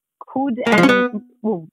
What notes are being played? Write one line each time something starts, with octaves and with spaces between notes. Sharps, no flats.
A#3
G#3
F3
C#4
B3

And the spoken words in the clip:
could and well